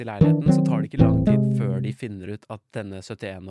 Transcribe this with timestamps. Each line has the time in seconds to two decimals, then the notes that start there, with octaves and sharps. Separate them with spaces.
0.21 D#3 E3 C4 D4
0.46 D#3 F#3 C4
0.99 D#1 A2 E3 C4
1.27 C3 G#3